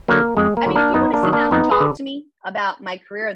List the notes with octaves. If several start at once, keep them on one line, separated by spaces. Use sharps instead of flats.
D3 F#3 A#3
F2 G#3
A#3
D3 F#3
A#3 D4
F#2 B3 D#4
A#3 D4
D#3 F#3
A#3 D4
F2 B3 D#4
G#4 B4
D3